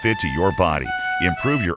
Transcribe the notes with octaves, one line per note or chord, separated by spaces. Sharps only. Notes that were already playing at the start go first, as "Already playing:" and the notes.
Already playing: A5
F#5
E5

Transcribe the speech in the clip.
fit to your body. Improve your